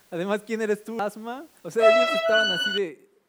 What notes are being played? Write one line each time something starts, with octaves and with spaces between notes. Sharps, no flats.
E5
F#6